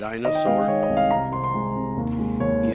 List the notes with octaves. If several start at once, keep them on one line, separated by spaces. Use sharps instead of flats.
D#3 D#5
G5
G#3 F5
D#3 C#5
D#5
C2
F5
C3 A#5
C3 C6
C6
G#3
C3
D#2
G#3
D#2 C#5